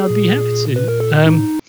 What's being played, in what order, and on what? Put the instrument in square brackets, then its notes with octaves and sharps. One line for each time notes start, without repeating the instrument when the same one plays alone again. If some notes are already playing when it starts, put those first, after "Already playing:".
Already playing: [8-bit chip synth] G#4
[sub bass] A#2
[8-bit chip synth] B4
A#4
A4
[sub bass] A2 [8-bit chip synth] D#4